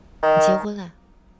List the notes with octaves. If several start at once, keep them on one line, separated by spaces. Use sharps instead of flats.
D#3